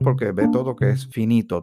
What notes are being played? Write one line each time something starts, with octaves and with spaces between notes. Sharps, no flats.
C3
A#3 D4
C3